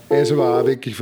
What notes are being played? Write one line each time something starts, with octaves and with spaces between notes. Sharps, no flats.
F4 A4
F4 A4
G4 A#4